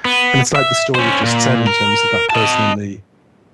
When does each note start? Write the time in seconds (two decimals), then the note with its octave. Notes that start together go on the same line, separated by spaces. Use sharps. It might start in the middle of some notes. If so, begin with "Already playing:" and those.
0.05 B3
0.55 E5
0.95 C#4 C5
1.23 A#2
1.67 A#4
2.30 D#5 A5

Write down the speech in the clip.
And it's like the story you've just said in terms of that person in the